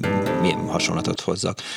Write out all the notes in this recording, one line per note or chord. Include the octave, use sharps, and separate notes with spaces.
G2 D#3
G3
F2
A#1
G#2
D#3
A#1
D#3